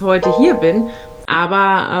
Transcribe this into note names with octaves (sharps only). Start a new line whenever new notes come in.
A#4 B4 D#5 G5 A5 C6